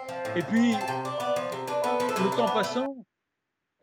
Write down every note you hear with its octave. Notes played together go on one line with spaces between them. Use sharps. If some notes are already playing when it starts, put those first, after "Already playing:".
Already playing: C4
F3
A2
A2
C4
F3 G5
A5
C3 G5
D4
B3 D5
F3
C3
D4 B4
B3 A4
F3 B4
A4
C3 B4
D4
B3
A3 A4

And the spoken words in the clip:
Et puis, le temps passant,